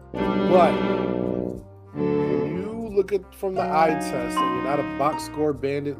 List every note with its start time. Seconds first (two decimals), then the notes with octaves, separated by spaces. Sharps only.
0.14 B1 G3 D4
1.95 D2 D3 F#3 A4
3.56 F#3 D#5 F5
3.89 D4 D#4
4.37 C#4 B5 C6
5.12 A#5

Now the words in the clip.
but when you look at from the eye test and you're not a box score bandit